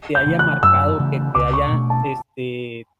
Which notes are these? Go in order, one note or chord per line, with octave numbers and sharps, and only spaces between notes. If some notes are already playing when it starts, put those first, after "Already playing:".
G6
C#3 E3 A3
F#6
F#2 E6
C#3 E3 A3
C#2 D6
C#6
B2 A3 D4
A5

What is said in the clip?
te haya marcado, que te haya, este,